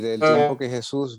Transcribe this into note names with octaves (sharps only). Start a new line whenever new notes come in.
D#3
D3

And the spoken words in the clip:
del tiempo que Jesús